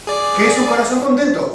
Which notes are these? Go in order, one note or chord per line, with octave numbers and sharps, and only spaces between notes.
G#4 D5